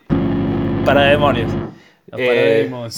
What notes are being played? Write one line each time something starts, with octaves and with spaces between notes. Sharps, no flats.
G1 A2 F3 C#4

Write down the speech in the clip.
Para demonios. Los Eh, Parademons.